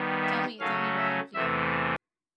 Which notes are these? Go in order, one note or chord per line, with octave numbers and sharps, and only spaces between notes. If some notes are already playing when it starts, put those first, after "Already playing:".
Already playing: D#3 G3 B3
E5
C#3 F#3 A3 C#4 F5
E5
E2 C3 E3 A3 E5